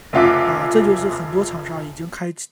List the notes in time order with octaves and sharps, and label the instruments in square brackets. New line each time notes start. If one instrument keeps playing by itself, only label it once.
[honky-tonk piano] F1 C#3 F4 E5 F#5 D6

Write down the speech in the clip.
啊，这就是很多厂商已经开